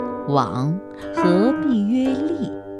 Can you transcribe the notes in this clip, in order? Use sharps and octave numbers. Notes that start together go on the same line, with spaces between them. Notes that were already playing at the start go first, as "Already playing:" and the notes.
Already playing: B3
E4
D#4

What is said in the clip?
：“王何必曰利？